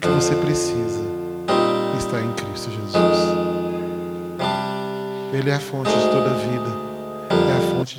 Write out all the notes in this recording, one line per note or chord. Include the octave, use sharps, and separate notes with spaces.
F2 D3 F3
A#2 G3 C4 D#4
F2 D#3 G#3
C3 G3 D4
D2 D3 G#3 D#4
F2 D3 G3 A#3